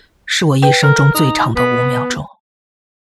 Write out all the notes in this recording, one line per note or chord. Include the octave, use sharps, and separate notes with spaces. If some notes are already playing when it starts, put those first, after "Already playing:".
B4 G5
A4 A#4
D#4
B3